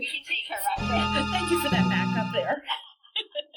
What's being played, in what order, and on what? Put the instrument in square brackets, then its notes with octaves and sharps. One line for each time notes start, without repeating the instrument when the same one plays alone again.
[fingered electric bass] E1 G#3 [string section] A5 D#6 F6
[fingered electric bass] B2 E3 F#3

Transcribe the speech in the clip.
We can take her reference. Thank you for that backup there.